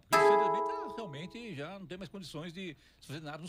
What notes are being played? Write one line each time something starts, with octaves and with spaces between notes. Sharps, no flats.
E4 G#4 A4